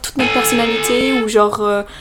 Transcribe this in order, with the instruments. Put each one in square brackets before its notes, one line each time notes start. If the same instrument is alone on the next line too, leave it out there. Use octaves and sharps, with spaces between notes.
[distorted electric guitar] A4 G#5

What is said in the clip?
toute notre personnalité ou genre, euh,